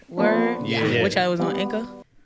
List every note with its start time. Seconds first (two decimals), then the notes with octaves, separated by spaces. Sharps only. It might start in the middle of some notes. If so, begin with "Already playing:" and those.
0.17 F3 A#3 B3 D4
0.82 D#3
1.40 G3 B3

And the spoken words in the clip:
Word. Yeah. Which I was on Anchor.